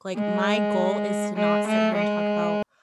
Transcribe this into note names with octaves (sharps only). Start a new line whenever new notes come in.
G#3
G#3
A3
G#3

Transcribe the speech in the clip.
Like mm-hmm. my goal is to not sit here and talk about